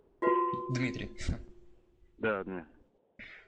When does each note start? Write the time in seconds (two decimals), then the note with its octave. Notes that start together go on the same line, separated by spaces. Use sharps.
0.22 F4 F#4 B4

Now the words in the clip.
Дмитрий. Да, Дмитрий.